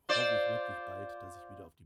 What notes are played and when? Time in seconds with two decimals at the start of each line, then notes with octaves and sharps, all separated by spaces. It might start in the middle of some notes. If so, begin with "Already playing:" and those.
0.09 F4 C5 D5